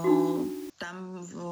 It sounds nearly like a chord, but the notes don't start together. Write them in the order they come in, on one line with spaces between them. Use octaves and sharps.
F#4 D#4 D4